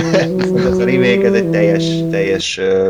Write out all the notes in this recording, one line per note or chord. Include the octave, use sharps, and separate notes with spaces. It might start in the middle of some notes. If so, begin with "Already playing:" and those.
Already playing: E3
F#3
G3
E3